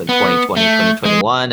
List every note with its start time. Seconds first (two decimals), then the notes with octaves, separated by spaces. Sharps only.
0.09 B3
0.56 A3
1.05 G#3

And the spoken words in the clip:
in 2020, 2021.